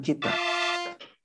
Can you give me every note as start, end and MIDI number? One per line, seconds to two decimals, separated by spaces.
0.22 0.89 65
0.22 0.76 76
0.22 0.76 81
0.22 0.76 86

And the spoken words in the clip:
kita?